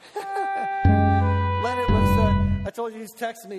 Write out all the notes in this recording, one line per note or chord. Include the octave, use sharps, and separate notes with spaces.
G4
F#2 G#3
B4
F1 G2